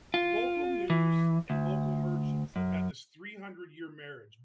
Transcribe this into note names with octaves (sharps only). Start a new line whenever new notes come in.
F4
E3
D2
F#2